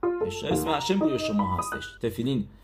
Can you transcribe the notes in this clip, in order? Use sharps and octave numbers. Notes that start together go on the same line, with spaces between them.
F4
A4
D#2
A#5
D#4
B5
D#6
F#6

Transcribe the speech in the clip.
اسم هشم روی شما هستش. تفیلین